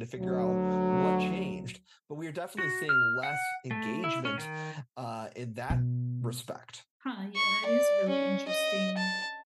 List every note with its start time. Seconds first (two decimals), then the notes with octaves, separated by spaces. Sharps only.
0.17 D2 F#3
2.58 F#4
2.89 F6
3.23 F#5
3.71 A3
4.04 E4
4.25 C#4
4.38 D#3
5.70 B2
7.36 C#6
7.66 D5
8.09 C#4
8.48 D#5
8.98 A5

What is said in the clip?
to figure out what changed. But we are definitely seeing less engagement uh, in that respect. Huh, yeah, that is really interesting.